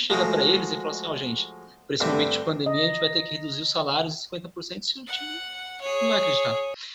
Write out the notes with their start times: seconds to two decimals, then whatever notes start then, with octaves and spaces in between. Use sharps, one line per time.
0.10 F3 F#3 G#3 A3 F#4
2.00 G2 D3 A3 C4 E5
2.66 D#5
5.07 F#5
5.81 G#4 C#5